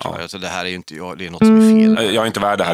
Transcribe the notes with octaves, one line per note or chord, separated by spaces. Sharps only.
A3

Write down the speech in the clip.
Tror jag. Alltså, det här är ju inte, jag, det är något som är fel. jag är inte värd det här.